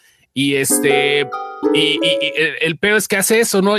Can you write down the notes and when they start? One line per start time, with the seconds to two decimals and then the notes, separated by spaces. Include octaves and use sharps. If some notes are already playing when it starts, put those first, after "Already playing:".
0.70 B3 D4 G#4 C5
0.88 G4 A4 B4 F#5
1.32 G5 D#6 F6
1.63 D4 D#4 G#4 A4 B4
1.97 E4 C#5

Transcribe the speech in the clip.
Y este, y, el, peor es que hace eso, ¿no?